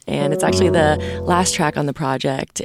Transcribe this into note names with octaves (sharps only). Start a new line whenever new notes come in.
F#3
F#2
F1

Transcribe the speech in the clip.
And it's actually the last track on the project.